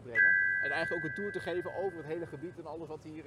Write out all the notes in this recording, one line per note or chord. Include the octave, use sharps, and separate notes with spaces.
G6 G#6 B6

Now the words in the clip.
brengen. En eigenlijk ook een tour te geven over het hele gebied en alles wat hier,